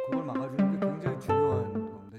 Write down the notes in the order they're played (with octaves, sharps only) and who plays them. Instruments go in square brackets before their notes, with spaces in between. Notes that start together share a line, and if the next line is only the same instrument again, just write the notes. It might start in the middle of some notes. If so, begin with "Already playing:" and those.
Already playing: [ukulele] C5
[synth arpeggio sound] C4
C4
G3
G3
C3
[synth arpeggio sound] G2 [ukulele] A4
[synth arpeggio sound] G2
A3